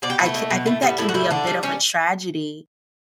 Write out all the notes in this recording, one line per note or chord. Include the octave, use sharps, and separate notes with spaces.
B2 D5
G4
B2 E4
A3
B2
B2
A2 A3
G3 B3
A2 E4
F#4
G3 E4
D3 D4
G3
G3 C#4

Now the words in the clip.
I, I think that can be a bit of a tragedy